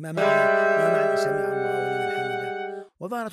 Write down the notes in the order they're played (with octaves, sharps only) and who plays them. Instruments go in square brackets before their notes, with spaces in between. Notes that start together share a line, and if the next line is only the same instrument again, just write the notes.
[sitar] G3 G#3 [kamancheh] E5
[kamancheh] F#5